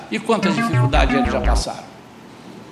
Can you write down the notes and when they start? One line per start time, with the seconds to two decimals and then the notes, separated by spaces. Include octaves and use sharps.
0.43 G3
0.57 A#3
0.73 B2
0.94 A1
1.09 B3
1.25 C#2
1.44 A1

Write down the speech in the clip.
E quantas dificuldades eles já passaram.